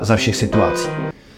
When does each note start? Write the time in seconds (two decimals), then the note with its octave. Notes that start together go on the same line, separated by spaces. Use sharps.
0.17 C3
0.37 C2
0.52 F3 B4 C5 D#5
0.84 D#3
0.97 C2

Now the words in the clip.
za všech situací.